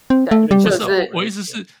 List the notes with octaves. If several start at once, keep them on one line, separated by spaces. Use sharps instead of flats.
C4
A3
G3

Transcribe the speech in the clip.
对，有点不像就是是我我意思是，